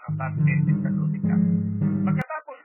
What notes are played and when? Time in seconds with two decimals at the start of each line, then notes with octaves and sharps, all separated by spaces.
0.08 G#2 D#3
0.37 D3 F3
0.67 D#3 G3
1.23 G#2 F3 G#3
1.81 D#3 G3